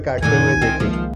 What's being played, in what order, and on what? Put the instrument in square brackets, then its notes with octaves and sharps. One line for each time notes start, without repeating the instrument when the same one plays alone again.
[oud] F#2 A#2 D3 [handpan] D#3 [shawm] G#5
[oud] D#3 C4
[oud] F3 [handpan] G#3 A#3